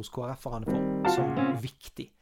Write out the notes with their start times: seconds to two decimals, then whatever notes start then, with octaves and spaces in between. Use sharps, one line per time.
0.66 D#3 G3 C4
1.05 F4 F#4 A5
1.17 A#2 C#3 F#5
1.36 C4 C#4